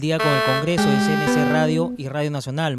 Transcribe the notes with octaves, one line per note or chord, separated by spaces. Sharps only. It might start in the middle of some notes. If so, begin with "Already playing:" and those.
A3
G#3 G4
B3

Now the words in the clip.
Día con el Congreso de CNC Radio y Radio Nacional.